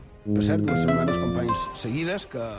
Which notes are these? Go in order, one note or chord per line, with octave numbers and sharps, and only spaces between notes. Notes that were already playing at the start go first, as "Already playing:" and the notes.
G#2
E2 F5
E5
F2 D5
C5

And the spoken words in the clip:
per cert, dues setmanes, companys, seguides, que